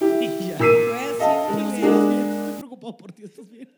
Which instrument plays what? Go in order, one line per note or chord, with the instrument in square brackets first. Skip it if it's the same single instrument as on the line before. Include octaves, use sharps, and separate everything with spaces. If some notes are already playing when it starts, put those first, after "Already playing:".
[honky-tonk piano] E4 G4
A#2 A#3 E6 B6 C7 D#7
A4 D#5 F5 A5
G#3
G#3 A#3 D4 F#4 G#4